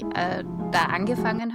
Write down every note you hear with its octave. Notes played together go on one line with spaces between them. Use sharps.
G#3 E4
C3
C3
F3
G#3 F4
C3
C3
F3
G#3 F#4